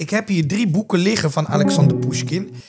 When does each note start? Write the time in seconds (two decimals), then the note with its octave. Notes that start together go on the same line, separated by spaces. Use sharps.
1.54 G3
1.65 C#4
1.76 E3
1.86 B2